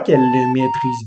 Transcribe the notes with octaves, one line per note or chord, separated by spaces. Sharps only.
A5
A#5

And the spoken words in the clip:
qu'elle les maîtrise